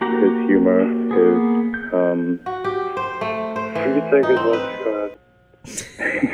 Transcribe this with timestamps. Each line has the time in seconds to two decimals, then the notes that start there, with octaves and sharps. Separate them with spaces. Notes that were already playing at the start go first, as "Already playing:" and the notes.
0.01 A#3 F#4 G4 A#5
1.11 A#3 B3 G#4
1.74 G6
2.46 F#4
2.64 G4
2.97 C5
3.21 A3
3.56 C5
3.75 E3
4.23 D#4
4.36 C4
4.53 B4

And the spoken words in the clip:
his humor, his. Um, you say good looks. Go ahead.